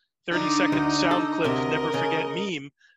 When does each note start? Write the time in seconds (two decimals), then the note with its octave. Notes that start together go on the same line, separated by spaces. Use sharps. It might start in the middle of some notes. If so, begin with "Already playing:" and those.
0.31 D3 D4 D#4
0.72 D2
1.11 A4
1.44 D2 C3 A#4 D#5
1.94 C#3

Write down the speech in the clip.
30 second sound clip never forget meme